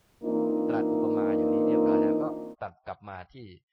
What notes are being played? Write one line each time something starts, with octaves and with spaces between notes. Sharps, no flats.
E3 A#3 C4 D4 D#4 F4